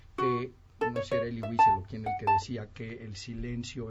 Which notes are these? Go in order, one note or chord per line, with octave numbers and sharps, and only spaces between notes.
F#4
A4
C#5
C#5
E5
A5
F#5
A5